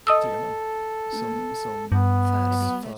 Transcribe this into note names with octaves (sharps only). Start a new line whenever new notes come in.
A4 D#5 D#6 E6
G2 B3